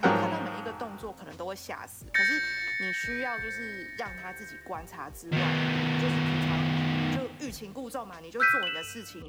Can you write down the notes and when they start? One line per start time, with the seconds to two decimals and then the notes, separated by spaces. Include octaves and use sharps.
0.03 G#2 F3 F#3 A#4 F#5 G5
2.14 G6 A6 A#6 C#7
5.32 D#3 B3
8.40 E6 F#6 G6 B6 D#7
8.63 E7 F#7